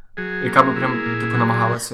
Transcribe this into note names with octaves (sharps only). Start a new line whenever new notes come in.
F#3 G#4
A#3
E4
A#2
F#3